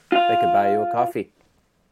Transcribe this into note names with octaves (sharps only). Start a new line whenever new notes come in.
F4 F5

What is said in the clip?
They could buy you a coffee.